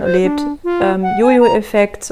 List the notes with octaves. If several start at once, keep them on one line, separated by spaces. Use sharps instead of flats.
C5
D4
F4
F#5
G#5
A#5